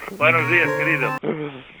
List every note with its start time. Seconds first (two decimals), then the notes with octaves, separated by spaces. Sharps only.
0.22 B2
0.37 A#4 C#5
0.64 D3 A4 C5
1.01 C4 A5